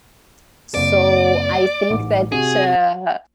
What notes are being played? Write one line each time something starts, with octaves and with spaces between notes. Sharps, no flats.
F#1 C4 D5
A1 G#2 D6
C3 F#4 G#4